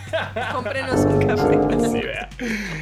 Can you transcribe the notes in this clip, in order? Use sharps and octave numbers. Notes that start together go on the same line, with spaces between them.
G1 G#4 A4
G#1 D3 F5
A#3